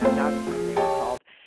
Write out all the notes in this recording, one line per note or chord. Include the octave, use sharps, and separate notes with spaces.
A3 C4 F4 C5
F3 G#4
G4 C#5 D#5 G5 A5